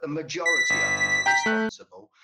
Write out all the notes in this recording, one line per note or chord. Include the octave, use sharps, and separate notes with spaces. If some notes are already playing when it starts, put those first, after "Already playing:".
B6
G1
G5 A#5 G6
A3 F#6